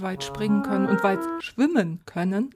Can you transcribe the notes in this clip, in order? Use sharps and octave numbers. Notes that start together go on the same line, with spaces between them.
C#3
C#4
C4
A#4
E4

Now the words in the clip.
weit springen können und weit schwimmen können.